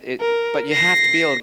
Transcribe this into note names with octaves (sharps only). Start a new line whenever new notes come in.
A#4
A#6 C7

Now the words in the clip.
it, but you have to be able to